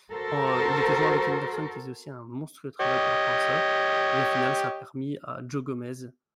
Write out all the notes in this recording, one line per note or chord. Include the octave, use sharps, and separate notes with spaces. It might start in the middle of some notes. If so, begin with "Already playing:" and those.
F#4 A4 A#4 C5
G4 C#5 D#5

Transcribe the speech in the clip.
En, il était jouant avec Henderson qui faisait aussi un monstrueux travail par rapport à ça. Et au final, ça a permis à Joe Gomez